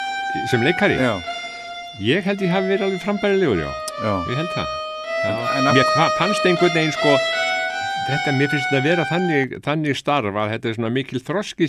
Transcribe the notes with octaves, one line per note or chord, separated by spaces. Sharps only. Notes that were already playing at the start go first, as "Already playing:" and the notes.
Already playing: G5
F#5
F5
F5
F5
E5
F5
F5
D#5
D5
D#5
E5
D#5
D#5
F5
E5
F#5
G5
F#5
F#5
G5